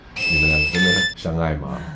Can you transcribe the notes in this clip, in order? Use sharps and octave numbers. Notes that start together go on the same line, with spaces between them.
E7
A6